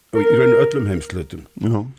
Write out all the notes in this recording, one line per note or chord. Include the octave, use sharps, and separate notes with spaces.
A#4